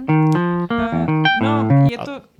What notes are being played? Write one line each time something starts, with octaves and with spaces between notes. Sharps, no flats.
D#3
F3
A#3
E2
D#3
G5
A2
C#3